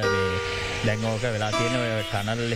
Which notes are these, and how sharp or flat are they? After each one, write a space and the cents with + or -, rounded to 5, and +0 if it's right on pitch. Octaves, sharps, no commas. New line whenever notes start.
G4 +10 A#4 +30
E4 +0 D6 -15